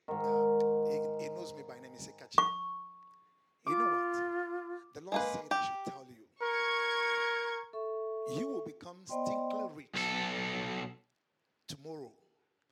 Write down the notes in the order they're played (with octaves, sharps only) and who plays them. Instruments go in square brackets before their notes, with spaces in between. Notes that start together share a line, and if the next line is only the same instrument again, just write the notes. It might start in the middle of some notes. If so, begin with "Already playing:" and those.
[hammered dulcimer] G#2 D#3
[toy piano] C#6
[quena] F4 [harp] D6
[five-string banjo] G#3 A#3 B4
G4
[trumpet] A#4 [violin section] C#6 G#6
[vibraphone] A4 E5 C#6
B3 C5 D5 D#5 G5 C6
[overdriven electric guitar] B1 A4